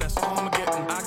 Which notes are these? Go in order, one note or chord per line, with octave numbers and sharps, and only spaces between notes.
F#3
G3
G3
F#3
E3